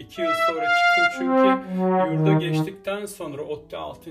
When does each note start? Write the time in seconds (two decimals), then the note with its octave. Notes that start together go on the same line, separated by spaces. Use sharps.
0.18 E5
0.57 F5
1.14 C4
1.66 F#3
2.06 D#3
2.40 D#3